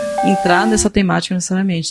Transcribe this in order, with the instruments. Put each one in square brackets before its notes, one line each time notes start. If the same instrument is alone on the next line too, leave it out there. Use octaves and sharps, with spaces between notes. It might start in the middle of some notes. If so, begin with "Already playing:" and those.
Already playing: [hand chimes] D5
G5
F4